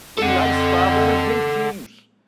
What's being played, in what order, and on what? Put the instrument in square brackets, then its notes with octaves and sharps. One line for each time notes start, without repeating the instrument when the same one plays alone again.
[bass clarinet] F2 [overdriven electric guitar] A4 F#5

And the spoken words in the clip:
e lá estavam os gentios.